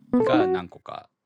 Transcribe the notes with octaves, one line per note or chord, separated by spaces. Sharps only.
B3
A4
C5
D#4
F#4